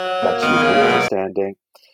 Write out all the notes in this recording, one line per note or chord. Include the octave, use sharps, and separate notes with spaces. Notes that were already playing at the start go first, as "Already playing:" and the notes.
Already playing: F#3
A#3
D#3 B3
A#3
C#3
G#3
B2 F#3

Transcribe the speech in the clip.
that's unique to standing.